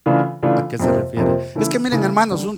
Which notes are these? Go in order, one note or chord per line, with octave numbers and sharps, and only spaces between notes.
C#3 E3 A3 D4 F4
C#3 E3 A3 D4 F4
F2 C3 F3 A#3
F2 C3 F3 A#3
C#3 E3 A3 C#4 E4
C#3 E3 A3 C#4 E4
D3 G3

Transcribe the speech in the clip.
¿A qué se refiere? Es que miren hermanos, uno